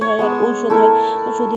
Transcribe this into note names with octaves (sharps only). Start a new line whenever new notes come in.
C#5
G#3 B3 A5
A3 E4 A4 A#4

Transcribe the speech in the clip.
হয় আর ঔষধ হয় ওষুধি